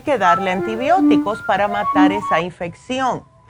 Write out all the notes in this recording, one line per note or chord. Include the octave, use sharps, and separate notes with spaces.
E6
G5
F4
D5
D4
F6
F#5
F5
C#6
D4
A#5
C#6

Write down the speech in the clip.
que darle antibióticos para matar esa infección.